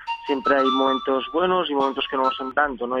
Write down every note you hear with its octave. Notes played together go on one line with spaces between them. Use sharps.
A#5
A#5
E6
E6
D6
C#6
E6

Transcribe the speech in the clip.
siempre hay momentos buenos y momentos que no lo son tanto, ¿no?